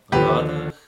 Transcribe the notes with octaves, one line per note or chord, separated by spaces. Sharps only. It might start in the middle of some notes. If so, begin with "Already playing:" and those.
D#2 D3 F3 G4 B4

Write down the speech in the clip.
Radar?